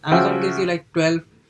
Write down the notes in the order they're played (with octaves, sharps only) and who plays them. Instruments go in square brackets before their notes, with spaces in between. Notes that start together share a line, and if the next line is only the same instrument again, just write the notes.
[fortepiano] C#3 F3 F#4 E5 G5 G#5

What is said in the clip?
Amazon gives you like 12,